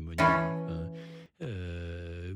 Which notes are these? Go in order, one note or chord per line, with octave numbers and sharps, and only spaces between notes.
E3 A3 C#4